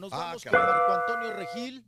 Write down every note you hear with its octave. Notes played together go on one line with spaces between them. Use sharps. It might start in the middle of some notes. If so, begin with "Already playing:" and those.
B4 F5 D6 E6